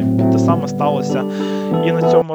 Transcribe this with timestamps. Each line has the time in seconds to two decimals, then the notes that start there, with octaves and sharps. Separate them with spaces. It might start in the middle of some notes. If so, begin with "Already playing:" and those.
Already playing: A2 F#3 A3 C4
0.18 A2 F#3 A3 C4
0.48 D3 G3 B3
0.79 D3 G3 B3
1.10 G3 D4 A4
1.40 G3 D4 A4
1.71 E3 B3 E4 A4
2.02 E3 B3 E4 A4